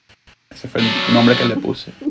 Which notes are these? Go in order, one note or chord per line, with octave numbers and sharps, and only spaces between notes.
F#3 D4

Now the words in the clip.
Ese fue el nombre que le puse.